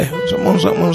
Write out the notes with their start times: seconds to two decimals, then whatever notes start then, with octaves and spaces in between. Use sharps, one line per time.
0.13 B4
0.49 A4
0.76 G#4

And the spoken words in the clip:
eh, so mon so mon